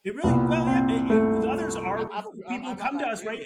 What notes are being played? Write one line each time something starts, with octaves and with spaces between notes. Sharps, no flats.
C2 A#2 G3 B3
C4
A3